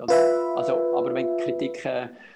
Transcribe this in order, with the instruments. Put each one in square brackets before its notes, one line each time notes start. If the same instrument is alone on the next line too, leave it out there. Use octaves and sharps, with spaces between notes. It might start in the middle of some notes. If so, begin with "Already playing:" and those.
[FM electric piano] F4 B4 E5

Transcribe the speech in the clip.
Oder? Also, aber wenn Kritik äh,